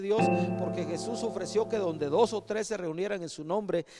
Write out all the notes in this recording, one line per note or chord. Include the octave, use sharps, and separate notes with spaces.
A2 F3 F#3 G5 E7